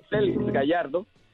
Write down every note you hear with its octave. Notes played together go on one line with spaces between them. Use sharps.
F1
E2 B2 G#3